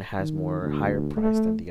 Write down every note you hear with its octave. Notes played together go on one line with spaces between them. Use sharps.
D#3
D2
A3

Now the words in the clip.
has more higher price than the